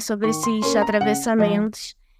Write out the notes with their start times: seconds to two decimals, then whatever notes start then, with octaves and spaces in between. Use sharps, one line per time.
0.24 D#3 C#6
0.43 C6
0.62 A#3 C#4 C6
0.82 A#5
1.01 C#3 F#5
1.39 F3 G#3 D#5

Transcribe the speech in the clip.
Sobre esses atravessamentos.